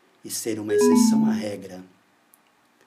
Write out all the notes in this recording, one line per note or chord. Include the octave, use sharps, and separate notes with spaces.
G#4
B3
A3